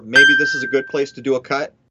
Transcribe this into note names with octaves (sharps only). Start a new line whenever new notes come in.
G6